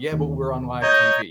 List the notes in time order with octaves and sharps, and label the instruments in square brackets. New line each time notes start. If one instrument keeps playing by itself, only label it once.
[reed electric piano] D#2 D3
[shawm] C#5 [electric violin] D#5 [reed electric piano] A#5 [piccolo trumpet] G6